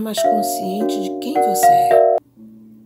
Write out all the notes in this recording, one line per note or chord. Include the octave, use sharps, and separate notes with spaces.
E5
D4 F#4 A#4 C#5 F5
D4 F#4 A#4 C#5
F#4 A#4 D5 F#5
F5
F#4 A#4 D5 E5